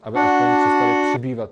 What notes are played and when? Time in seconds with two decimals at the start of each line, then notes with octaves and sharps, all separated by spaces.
0.15 D4 F#4 F#5